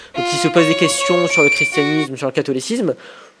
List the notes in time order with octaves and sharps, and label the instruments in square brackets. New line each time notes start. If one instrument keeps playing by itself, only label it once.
[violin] F4
C#5
C#5
D7
F#4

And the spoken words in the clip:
qui se pose des questions sur le christianisme, sur le catholicisme,